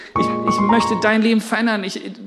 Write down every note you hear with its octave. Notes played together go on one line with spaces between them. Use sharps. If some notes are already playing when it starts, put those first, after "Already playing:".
A#2 G#3 C#6
C#6
C6
A#5
C#6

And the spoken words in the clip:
ich, ich möchte dein Leben verändern, ich,